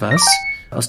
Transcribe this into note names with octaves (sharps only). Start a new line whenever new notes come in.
A#6
D6
A#5
G5
C#7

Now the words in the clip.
was aus